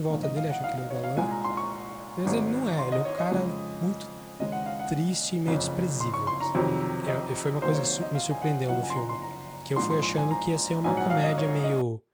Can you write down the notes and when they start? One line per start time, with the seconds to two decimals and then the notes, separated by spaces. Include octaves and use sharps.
0.09 A#1 G#2 D#3 A#3
0.23 D#5
0.36 F5
0.50 F#5
0.64 F5
0.77 F5
0.90 C#5
1.04 F5
1.17 C2 A#2 G#3 G#5
1.31 A#5
1.44 C6
1.57 C#6
2.25 G#1 G#2 F#3
2.79 C6
2.92 D#5
3.05 C#5
3.18 D#5
3.31 F2 C#3 G#3
4.39 D#2 C#3 G#3 D#5
4.52 F#5
4.66 F5
4.79 F#5
5.47 F#1 F2 C#3
6.00 C6
6.14 C#6
6.27 C6
6.40 A#5
6.55 F2 C3 D#3 F#3
7.08 D#5
7.62 C2 C3 D#3 F#3 A#3 C5
7.75 C#5
7.89 C#5
8.02 D#5
8.15 F5
8.30 G#5
8.42 F#5
8.69 F#1 F#2 F3 A#3 F#5
8.82 G#5
8.90 C6
8.96 A#5
9.09 C6
9.22 A#5
9.76 A#1 G#2 F3 G#3 C6
9.90 C6
10.03 C6
10.17 G#5
10.31 A#5
10.84 A#1 G#2 F#3 G#5
10.97 F#5
11.10 F5
11.24 D#5
11.38 C#5
11.64 D#5